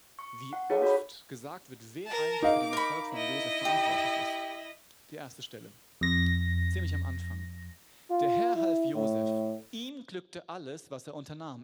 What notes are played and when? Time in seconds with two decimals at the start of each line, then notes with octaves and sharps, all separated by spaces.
0.19 C#6
0.53 F#5
0.70 D#4 F4 G#4 A4 C#5
0.82 F#4 C#5 B5
2.06 A#4 A5
2.43 D#4 F5 D6
2.73 A#4 B5
3.13 E4 D#5
3.65 G4
6.01 F2 A#6
8.10 F4
8.55 E4
8.95 A2